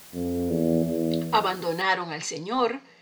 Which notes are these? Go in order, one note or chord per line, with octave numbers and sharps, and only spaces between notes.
F2
E2
E2